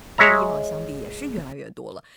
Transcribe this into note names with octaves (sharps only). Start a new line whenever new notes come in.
G#3 C#5 E5 A#5